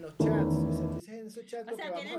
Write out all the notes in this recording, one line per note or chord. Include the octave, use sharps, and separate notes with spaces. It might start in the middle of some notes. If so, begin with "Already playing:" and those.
E2 D#3 A3 C#4 E4